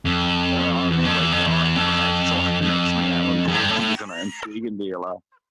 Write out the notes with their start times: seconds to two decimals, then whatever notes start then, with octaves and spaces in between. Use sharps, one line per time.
0.05 F2
0.90 E2
1.05 F2
1.19 E2
1.32 F2
1.47 E2
1.76 F2
2.62 F2
3.48 F2
3.54 A2
3.59 G2
3.69 A2
3.79 A2